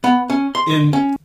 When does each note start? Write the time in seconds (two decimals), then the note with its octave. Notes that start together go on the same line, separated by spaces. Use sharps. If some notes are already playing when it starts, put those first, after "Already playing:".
0.04 B3
0.30 C#4
0.55 C6
0.93 C#4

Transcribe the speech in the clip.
and